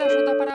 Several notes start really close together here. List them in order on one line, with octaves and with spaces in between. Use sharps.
C#5 D4 A4